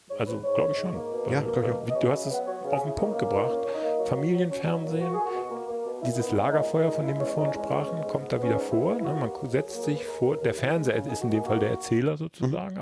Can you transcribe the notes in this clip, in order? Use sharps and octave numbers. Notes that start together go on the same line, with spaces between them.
G#2 C#5
G#2 B4
G#2 C#5
G#2
G#2
A#3
B2
B2
A#3
B2
B2
D#5
C#3 C#5
D#5
F#3
E5
B3 F#5
F#3 C#5
C#3
G#4
C#3 E4
A#3 D#4
D#4
A#3
C#4
A#2 D#4
A#3 C#4
A#3 C#4
D#4
A#3
F#3
F#3
F#3
F#3 C#4
C#4
F#3
D#4
A#2
A#3 F#4
A#3 G#4
F#4
B2
A#3
A#3
B2
A#2 E4
D#4
B3
D#4
G#3 C#4
A#2 D#4
A#2
G#3 D#4
G#3 E4
E2 C#4
E2 D#4
C#4
G#3
C#4
G#3
B2
G#2
B3
B3
C#4
G#2 D#4
B3 E4
B3 G#4
E4
D#2 F#4
A#3
D#2
F#3 G#4
F#4
A#3
G#4
D#2 B4
G#3 A#4
D#2
D#2
E3
G#3
C#3
D#3 G#4
F#4
D#3
G#4
A#3 F#4
A#3